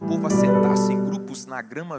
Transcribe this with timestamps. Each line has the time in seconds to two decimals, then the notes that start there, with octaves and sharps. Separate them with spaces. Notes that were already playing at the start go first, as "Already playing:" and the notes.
Already playing: A2 E3 G3
0.30 B2 G3 D5
0.47 B4
0.55 A4